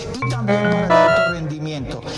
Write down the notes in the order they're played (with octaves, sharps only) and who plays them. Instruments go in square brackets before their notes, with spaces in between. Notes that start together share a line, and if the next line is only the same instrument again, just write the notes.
[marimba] B2
[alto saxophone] G#3
[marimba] F3
[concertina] D#4 B4 D5 [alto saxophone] E5
[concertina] F6